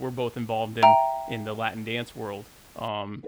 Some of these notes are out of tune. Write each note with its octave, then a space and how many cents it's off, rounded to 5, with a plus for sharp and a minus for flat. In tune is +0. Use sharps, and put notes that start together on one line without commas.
E5 +5 G5 +0 A#5 +0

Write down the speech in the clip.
we're both involved in in the Latin dance world. Um,